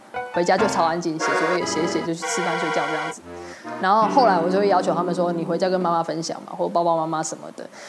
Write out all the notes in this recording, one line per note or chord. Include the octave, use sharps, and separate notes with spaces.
B4 F#5
A5
D#2 C3 A#3 C#5 A5
D#4 F#4 A#4 B4 C#5 F5
F#2 A#2 G3 E4 G#4 B5
A#4 B4 F5 G5 B5 C#6
F2
B2 A#3 D#4 F4
F#3 B3 D4 E4 F#4 G4